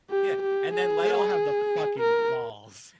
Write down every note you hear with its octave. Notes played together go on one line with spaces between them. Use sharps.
G4
G4
G#4
A#4